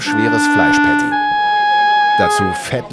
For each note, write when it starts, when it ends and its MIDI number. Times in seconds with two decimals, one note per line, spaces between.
0.07 1.38 62
1.12 2.61 80
2.22 2.48 68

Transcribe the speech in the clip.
schweres Fleischpatty. Dazu Fett